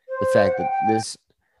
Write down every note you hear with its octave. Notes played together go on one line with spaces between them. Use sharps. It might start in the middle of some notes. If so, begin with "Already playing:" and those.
C5
F#5
G5
G5
G5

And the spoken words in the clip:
the fact that this